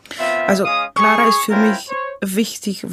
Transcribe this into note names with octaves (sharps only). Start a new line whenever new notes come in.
B3 C4 F4 E5
G#3 C#4 F5 D#6
G#4 C#6
C#4 E4 F4 A#4 C5 G5
C5 C#5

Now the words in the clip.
Also Clara ist für mich wichtig,